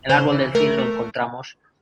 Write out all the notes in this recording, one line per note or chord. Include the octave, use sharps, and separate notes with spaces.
C#3 C5
E3
A3 A#4
A3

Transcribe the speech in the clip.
El árbol del fin lo encontramos